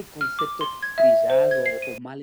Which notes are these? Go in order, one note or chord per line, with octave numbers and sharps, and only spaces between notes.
F6
D6
C6
G#6
E5
C5
G#6
C7
D#7